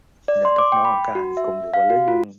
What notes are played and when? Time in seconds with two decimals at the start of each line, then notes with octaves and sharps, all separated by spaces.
0.28 D5
0.45 C6
0.58 D6
0.72 G5
0.85 B5
1.15 F#4
1.37 E5
1.74 F5
1.90 F#4
2.08 F4